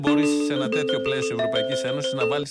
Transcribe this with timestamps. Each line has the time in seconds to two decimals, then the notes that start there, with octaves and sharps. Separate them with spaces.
0.07 D4 A4
0.23 A4
0.40 A4
0.56 C5
0.65 A3
0.72 C4 A4
0.89 C5
1.06 A4
1.22 A4
1.39 E5
1.56 C5
1.72 C5
1.88 C5
2.04 C5
2.21 A4